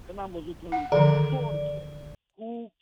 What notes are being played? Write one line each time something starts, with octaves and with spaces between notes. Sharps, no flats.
F#5
D3 D#3 F3 D5